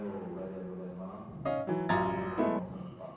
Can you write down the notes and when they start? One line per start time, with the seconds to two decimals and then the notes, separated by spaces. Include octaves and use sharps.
1.45 C#4 D#5 F5
1.67 E3 F#3
1.89 A1 F#2 F4 A#5 G#6 A6
2.38 G#3 A3 B3 E4